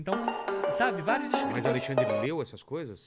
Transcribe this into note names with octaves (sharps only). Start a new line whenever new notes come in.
A#3
A#5
G3
D5
G3
D4
C#4
E5
D#5
C#5